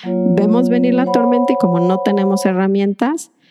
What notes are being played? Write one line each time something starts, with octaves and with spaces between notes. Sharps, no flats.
F#3 A#3 F4 C#5
C5 C#5 F#5 B5